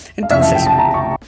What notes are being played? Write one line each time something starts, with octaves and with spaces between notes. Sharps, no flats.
F5
F1 F2 C#3 E3 E5
A5
G5
A5
A#5
C#6